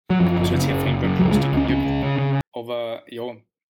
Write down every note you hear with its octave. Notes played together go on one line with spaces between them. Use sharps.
F#3
F#2 F3
F#1
C#3
F#1
F#1
F#2
C#2 F#3
G#3
C#3
C#2 C#4
C#2 C#4
C#2
C#3
C#3